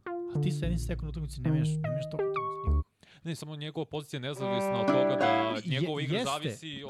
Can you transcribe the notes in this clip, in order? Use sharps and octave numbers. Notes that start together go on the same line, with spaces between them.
F4
D3
A#1
D#3
D#5
G4
C#6
D2
G3
D4 E4
E4 C#5 F5 F#5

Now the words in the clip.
A ti sa jednim sekom utakmici ne menjaš, ne menjaš toliko utakmici, nikako. Ne, samo njegova pozicija je nezavisna od toga da Je- njegova igra jeste, zavisi od